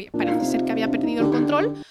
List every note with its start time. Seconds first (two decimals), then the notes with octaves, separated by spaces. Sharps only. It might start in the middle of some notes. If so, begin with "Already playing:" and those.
0.14 A#2 D4
0.23 F4
0.32 D#4
0.41 C3
0.50 F4
0.86 D4
1.03 D#4
1.20 D3 G4
1.31 D#3
1.41 D3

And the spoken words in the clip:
parece ser que había perdido el control